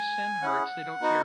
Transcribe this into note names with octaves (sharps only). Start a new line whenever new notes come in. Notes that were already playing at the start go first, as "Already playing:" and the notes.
Already playing: G#5
C#4 E4 G#4 F#5
B3 D#4 F#4